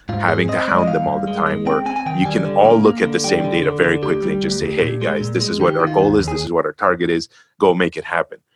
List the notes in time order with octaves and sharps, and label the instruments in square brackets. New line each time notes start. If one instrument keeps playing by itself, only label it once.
[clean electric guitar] G#2 F4
G#2 G#4
C4 D#5
G#3 D5
D#5
G2 F5
G2
G#3
G#3
C4 G5
C4 G#5
G#5
D#3 G5
G3 G#5
D3
A#3
A#3
D3
G3 G5
D3
D3
D3
D2 G4
G3
D2
D2
A#2
G#3
A#2
G#3
D#3 G4
D#3
F4
D#2
D#2
G#4